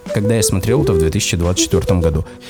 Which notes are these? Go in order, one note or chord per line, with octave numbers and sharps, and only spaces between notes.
D5
B4
A4
G4
E4
G4
E4
G4
B4
B4